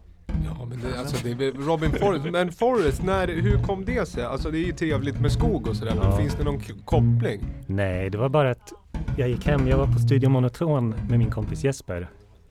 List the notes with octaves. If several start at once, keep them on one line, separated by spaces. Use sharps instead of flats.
F3
D#3
D#3
C#3
C#3
C#3
D#3
F2
G#2
A#2
C#3
F3
F3
F3
D#3
C#3
G#2
A#2
C#3
D#3
G#2
F2
G#2
F2
F2
G#2
A#2
C#3
F3
D#3
C#3
F3
F3
D#3
D#3
A#2
G#2
A#2
C#3
F3
D#3